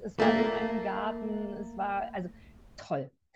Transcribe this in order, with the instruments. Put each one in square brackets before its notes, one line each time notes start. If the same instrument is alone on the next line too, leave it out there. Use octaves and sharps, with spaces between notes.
[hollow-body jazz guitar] A3 A#3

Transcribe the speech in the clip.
Es war in einem Garten, es war also toll.